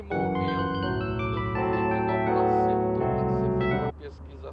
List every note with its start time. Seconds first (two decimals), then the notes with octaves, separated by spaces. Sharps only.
0.11 G1 F#2 E3 F#5
0.35 C6
0.48 G6
0.59 F#6
0.75 G6
0.83 B1 A2 F#3 F#6
1.01 E6
1.19 D6
1.37 B5
1.55 A2 F#3 C4 A5
1.73 A5
1.91 G5
2.09 E5
2.27 A2 F#3 B3 F#5
2.99 C2 B2 F#3 A3 C4
3.61 E5
3.71 D3 G3 C4 F#5